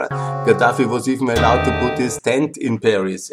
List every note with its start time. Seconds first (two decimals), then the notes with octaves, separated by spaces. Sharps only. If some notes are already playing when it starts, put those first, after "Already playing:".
0.11 C#3 C4 F#4
1.36 E2 D3 D#3 A3 C4 G4 D#5 D#6